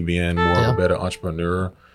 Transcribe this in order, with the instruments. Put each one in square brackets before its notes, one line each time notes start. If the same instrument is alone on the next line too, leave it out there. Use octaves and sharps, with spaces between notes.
[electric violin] A4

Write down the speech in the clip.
being more of a better entrepreneur,